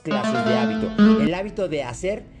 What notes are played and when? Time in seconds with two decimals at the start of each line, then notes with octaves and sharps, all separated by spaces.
0.11 G#3
0.24 A3
0.35 A#3
0.46 A3
0.98 G#3
1.06 A3